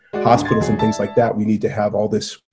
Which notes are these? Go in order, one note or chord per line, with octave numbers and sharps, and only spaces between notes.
G#3 F#4 D5
D2 G#2 D3
D#5 C6 G#6 A6
E2 F#3 G#4
D5 E5 A5